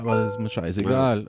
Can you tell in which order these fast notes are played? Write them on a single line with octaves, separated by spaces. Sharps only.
F#4 A5 B4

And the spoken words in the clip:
aber das ist mir scheißegal.